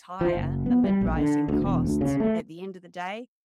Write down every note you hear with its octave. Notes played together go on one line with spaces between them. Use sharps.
F3
F#1
B3
G3
A#1
D3
D2
E1
D2
C#3
A3